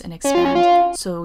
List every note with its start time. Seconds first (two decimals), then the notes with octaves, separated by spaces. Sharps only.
0.24 C#4
0.35 F4
0.45 C#4
0.55 F4